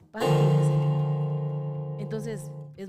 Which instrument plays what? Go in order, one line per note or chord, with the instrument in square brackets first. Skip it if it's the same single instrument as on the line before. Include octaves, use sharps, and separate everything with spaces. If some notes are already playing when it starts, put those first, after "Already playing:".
[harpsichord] A#2 D3 D#3 F3